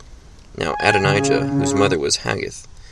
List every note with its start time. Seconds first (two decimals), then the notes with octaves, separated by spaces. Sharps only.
0.72 G#5
1.04 C#3
1.51 C#3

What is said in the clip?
Now Adonijah, whose mother was Haggith,